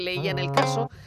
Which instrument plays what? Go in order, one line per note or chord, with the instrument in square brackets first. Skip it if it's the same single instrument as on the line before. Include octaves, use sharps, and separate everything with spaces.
[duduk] C#3
E3
C#3
[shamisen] C#4
C4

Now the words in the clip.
leía en el caso,